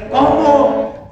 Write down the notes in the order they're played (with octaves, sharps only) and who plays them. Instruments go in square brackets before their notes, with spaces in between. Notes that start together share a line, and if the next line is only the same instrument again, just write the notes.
[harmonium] C#3 A3 C#4